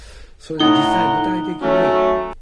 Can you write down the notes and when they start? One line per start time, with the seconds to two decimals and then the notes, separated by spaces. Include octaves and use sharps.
0.60 A2 D#4 F#5 A#5 G7
1.61 F#3 A3 C#4